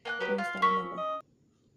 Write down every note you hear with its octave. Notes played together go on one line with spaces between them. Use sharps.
A#3 G#5 F#6
F#3 B3 G4 B4
F4 F5
C#4 A#4 C#6 E6 B6
F3
D#5